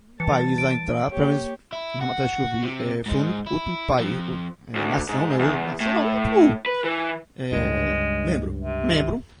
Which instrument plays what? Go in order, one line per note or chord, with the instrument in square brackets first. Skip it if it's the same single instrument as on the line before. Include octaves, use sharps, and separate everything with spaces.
[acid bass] E3 [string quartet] G3 A5 A6 [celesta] C#7
[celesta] D7
[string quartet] A#3 G4 C#5
[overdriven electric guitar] E4
F#4
C3
G#2 G#3
E4
F2 F3
D2
G#2
E2
A2
B4
E3
[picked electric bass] C#2 G2 [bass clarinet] G#3
[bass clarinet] C3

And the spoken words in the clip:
país a entrar, pelo menos na matéria que eu vi, é, foi o único, último país, é, nação, né? O, nação não, o último é, Membro. membro.